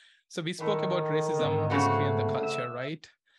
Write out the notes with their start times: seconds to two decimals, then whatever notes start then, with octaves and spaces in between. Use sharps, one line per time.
0.60 A2 D#3
1.39 G#2 D3 B3
1.70 C#3 A3 C4 F#4
2.43 E5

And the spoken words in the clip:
So we spoke about racism history and the culture right?